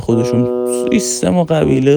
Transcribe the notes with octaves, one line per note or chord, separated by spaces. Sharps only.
B2
C3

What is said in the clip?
خودشون سیستم و قبیله